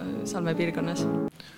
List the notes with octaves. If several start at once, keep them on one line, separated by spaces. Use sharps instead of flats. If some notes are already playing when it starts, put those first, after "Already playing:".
Already playing: C#4
A2 G#3
D4
C#4
A2 E3 G#3 C#4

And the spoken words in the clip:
Salme piirkonnas?